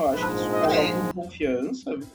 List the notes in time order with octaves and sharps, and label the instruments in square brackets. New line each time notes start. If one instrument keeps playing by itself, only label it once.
[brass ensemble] A#1 G#2 F3 G#3 B4
D#5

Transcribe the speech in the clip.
Eu acho que se o casal tem confiança,